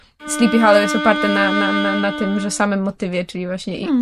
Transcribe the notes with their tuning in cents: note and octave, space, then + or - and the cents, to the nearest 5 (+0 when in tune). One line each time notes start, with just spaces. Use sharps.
D4 +40